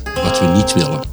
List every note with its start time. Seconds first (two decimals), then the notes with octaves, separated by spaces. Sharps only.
0.06 G#4
0.16 C4
0.26 A#3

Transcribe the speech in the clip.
wat we niet willen.